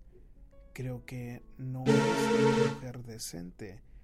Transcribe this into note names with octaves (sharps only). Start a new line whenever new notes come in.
C#3 A3 A4 A#4